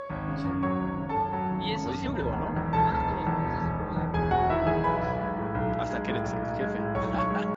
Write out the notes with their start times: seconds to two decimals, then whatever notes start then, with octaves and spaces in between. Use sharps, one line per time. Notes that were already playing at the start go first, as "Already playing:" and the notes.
Already playing: C#5 C#6
0.10 G#1
0.28 C#3
0.45 F#2
0.62 F#3 C#5 C#6
0.80 G#1
0.98 C#3
1.09 A4 A5
1.16 F#2
1.33 F#3
1.51 G#1
1.68 C#3
1.86 F#2
2.03 E1
2.21 E1
2.38 D#3
2.56 E2
2.73 E1 A4 A5
2.91 E1
3.08 D#3
3.27 E2
3.44 E1
3.61 E1
3.79 D#3
3.97 E2
4.14 E1 G#4 G#5
4.31 E1 F#4 F#5
4.49 D#3 E4 E5
4.67 E2 G#4 G#5
4.84 B1 B4 B5
5.02 B1
5.19 G#3
5.37 A2
5.55 B1
5.72 B1
5.90 G#3
6.08 A2
6.24 B1
6.42 B1
6.60 G#3
6.78 A2
6.95 B1 C#5 C#6
7.13 B1
7.18 C#5 C#6
7.30 G#3